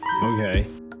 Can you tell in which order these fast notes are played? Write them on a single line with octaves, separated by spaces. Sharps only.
A#5 B5 G6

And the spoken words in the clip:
，OK。